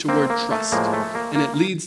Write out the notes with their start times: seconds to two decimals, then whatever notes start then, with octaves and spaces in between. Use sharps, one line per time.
0.08 A#3 C4
0.30 A#3
0.51 A3
0.72 A2 F3 G#3 A#3
0.93 A3
1.15 A#3
1.36 A#3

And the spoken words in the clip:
toward trust, and it leads